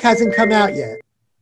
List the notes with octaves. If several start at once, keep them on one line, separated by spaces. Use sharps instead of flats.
A#4 C7
D5
A#6
G4 C7
D5
A4